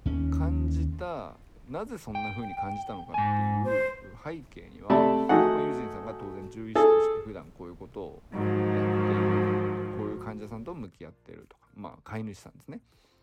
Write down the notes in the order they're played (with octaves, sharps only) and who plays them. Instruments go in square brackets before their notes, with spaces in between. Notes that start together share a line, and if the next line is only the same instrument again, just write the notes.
[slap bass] D#2 C#4
[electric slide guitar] G5
G#2 G#5
[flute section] C5
[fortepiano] C3 A3 D5 E5 A5 B5
A3 D#4 F#4 G#4 F#5
G#4 A4
[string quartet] G#2 D#3 F3 F#3